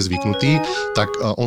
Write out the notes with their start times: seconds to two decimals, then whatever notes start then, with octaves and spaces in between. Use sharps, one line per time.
0.13 C#4 G#5
0.33 B4
0.44 D#4
0.54 G#5
0.67 F#4
0.75 G#4 F#6
0.96 C#6
1.06 G#4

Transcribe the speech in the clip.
zvyknutý, tak on